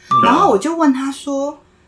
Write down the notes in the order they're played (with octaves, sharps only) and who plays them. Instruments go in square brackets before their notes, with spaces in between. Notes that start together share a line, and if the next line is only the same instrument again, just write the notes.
[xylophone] D6